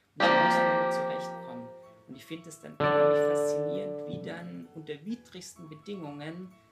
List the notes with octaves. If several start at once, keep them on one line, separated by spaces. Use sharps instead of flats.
F3 A#3 C4 G4
D3 D5